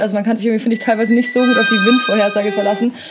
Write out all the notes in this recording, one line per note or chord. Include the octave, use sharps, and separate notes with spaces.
B6
D#6 G6
G4